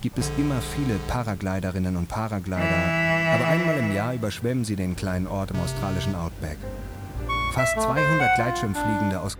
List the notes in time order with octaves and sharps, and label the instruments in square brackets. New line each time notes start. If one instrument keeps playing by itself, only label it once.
[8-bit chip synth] A#1 D3
[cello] E3 E5
[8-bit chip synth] C3
[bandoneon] C#6
E5
A3
C5
F#5
F4
D4